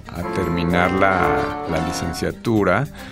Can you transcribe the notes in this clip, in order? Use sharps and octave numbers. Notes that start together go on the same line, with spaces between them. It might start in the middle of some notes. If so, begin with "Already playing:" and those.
A2 F3 A3 C#4 E4
G2 D3 G3 C4
D3 F#3 A3 D4 F4
C#3 F3 G#3 C4 F#4